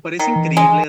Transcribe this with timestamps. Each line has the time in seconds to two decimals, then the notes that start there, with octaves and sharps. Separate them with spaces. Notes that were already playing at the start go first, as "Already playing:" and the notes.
0.19 D#3
0.36 E3
0.57 G#3